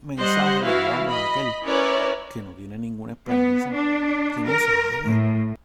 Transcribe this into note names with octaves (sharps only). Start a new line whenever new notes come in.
G3 C5 D#5 F#5
E3 E4 F#4 F5
D#5 B5
C#4 E4 A#4 B4 C#5 D5
B3
D4
A#4
A2